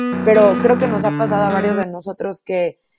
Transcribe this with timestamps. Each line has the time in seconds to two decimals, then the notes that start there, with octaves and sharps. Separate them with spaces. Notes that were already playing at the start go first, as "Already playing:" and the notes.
Already playing: B3
0.13 F#2
0.35 B3
0.58 F#2
0.81 D3
1.05 D3
1.27 F#2
1.50 G#3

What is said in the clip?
pero creo que nos ha pasado a varios de nosotros que,